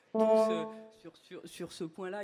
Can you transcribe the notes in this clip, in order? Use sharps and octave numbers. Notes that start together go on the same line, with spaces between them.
A3